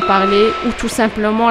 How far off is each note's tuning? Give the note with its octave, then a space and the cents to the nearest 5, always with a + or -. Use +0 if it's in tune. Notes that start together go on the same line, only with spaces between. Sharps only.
F#4 -25 E6 -5